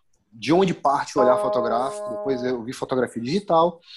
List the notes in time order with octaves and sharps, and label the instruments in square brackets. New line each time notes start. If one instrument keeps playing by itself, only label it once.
[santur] G#3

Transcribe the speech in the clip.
de onde parte o olhar fotográfico, depois eu vi fotografia digital,